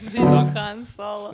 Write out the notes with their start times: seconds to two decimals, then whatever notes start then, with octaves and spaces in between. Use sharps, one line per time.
0.17 B3
0.20 F#3
0.22 D3